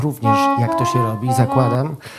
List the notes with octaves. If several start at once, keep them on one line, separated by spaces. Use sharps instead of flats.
C#4
E4
F4
F4
C4
C#4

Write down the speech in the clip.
również, jak to się robi. Zakładam,